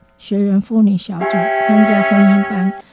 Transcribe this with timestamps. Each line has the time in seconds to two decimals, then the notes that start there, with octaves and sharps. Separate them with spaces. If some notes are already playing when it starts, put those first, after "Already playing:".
1.21 C#4 G4 E5 G5 G#5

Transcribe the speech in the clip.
学员妇女小组，参加婚姻班，